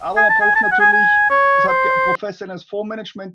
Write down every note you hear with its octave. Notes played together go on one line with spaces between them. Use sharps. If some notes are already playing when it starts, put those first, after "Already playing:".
G#5
A5
G#5
A5
G#5
F#5
G#5
G#5
C#5
C5